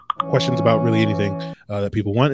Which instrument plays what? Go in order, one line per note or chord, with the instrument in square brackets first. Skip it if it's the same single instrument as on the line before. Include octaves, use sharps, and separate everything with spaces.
[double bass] E3 C#4